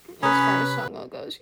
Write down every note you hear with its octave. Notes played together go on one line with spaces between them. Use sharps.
C3 C#4 B4 A#5 B5 D#6